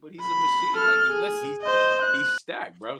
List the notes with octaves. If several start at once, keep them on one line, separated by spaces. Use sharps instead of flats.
B5
A4 F6
G#4
C5 D#5
F#6